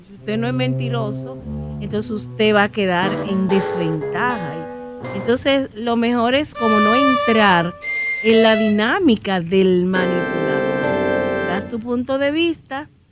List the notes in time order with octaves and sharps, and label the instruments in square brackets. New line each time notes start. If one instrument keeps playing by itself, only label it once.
[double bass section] C3
D2
B2
[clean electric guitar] D3 A#3 D#4 E4 G4 B4
A2 C#5
G#4 A4 B4 C#5 G5 A5
C#2 G#4
B3 G#5
G#2 B2 B3 C5
[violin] D5
C7
E5
[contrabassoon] G1 [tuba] C2 [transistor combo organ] G4 A4 C5
[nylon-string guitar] F#2 D4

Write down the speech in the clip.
Y si usted no es mentiroso, entonces usted va a quedar en desventaja. Entonces lo mejor es como no entrar en la dinámica del manipulador. Das tu punto de vista